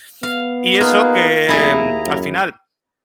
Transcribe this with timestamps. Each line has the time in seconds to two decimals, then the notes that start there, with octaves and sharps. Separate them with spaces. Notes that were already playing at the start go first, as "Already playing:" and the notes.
0.23 B3 F5
0.80 A#3 D#4 F4 G#4 B4
1.49 F1 D#2 E4 G#4 D#5 A#5
2.06 F#2